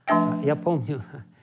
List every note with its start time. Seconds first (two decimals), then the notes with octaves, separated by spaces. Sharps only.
0.08 F3 A3 D4 E5 G5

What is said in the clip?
Я помню,